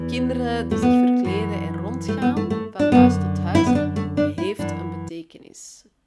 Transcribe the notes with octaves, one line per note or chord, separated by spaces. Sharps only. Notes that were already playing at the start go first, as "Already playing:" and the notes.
Already playing: E2 E3
A3
B3
F#2 E3
A3
B3
A3
A3
D4
F#2 D3 B3
E4
B3
D4
A3
D4
E4
F#2 E3 D4